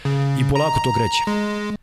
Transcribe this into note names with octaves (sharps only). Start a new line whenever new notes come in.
C#3
A#5
G#3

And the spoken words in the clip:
I polako to kreće.